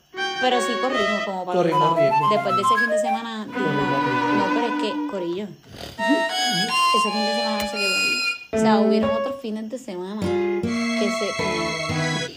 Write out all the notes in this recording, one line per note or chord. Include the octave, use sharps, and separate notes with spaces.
F#4 G5
F#4 C#5
D#5 E5
B5
E5
A5
C6
F5
E6
C6
G#6
D#5
G5
B3 D4 B4
E5 A#5
F#5 G#6
C6 F7
D5 G#5
F6 D#7
A3
C#5
G3 F4 G#4
A#3 E5 C#6 C7
D2 A4 B4
D#3 B3 B4 G#6 B6